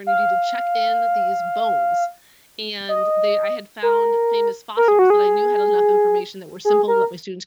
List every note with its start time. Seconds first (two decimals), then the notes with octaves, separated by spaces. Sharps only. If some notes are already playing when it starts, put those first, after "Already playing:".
0.07 F5
2.89 D#5
3.83 A#4
4.77 A#4
4.88 G#4
4.99 F#4
5.10 G#4
6.65 G#4
6.88 A#4